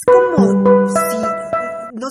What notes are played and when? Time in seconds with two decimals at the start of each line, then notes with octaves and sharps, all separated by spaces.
0.08 B4
0.38 G3
0.66 B4
0.96 E5
1.23 E5
1.53 E5